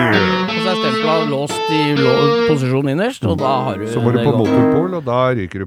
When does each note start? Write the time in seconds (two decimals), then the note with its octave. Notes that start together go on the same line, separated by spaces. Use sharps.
0.13 F#3
0.48 A3
1.51 A4
1.97 A#3
3.38 G#3 A#3 D#4
3.96 A2 F5
4.45 D#3 C4 E4 C5 C#6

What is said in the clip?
Og så er stempla låst i lå posisjon innerst, og da har du Så må du på motorpol, og da ryker du